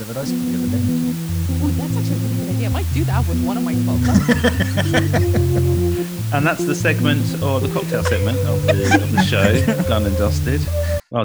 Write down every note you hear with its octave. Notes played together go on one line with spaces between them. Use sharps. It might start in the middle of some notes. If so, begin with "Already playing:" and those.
C4
F3 B3
F3
G2
E3
E3
F2
E3 C4
E3
A2
F3
F3
A2
E2
C3
E2
F3 B3
F3
A2
E2
D3
E2
G2 C4
D3
E4
G2
F2 F4
C3
F2
F3
F3
A2
F3
F3 F4
A2
E3 B3
E3 C4
G2
E3 G4
E3
B4
F2
G2
D3
G2
G2
D3
G2
F2 C5
D3
F2
E2
D3
E2
E2 D5